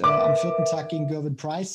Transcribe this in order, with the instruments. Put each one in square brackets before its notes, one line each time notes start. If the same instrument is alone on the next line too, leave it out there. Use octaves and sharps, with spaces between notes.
[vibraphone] A#4 B4 E5 [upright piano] D6